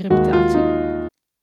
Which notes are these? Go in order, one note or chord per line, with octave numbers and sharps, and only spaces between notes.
D#2 D#3 G#3 F#4
F4
D#4